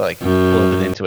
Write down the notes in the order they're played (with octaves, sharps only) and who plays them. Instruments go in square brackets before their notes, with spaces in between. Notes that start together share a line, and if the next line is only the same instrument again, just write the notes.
[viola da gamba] F#2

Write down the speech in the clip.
like a little bit into